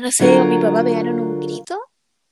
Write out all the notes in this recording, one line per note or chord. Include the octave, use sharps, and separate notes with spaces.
D3 F#3 F4 A#4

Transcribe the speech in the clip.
no sé, o mi papá pegaron un grito